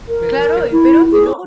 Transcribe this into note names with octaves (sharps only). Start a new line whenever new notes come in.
A#4
E4
G#4